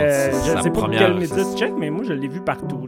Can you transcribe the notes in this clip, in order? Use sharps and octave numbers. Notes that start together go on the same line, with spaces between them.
C4 E4
B3 D4
G3 B3
E3 G3
E3 G3
G3 B3
D3 F#3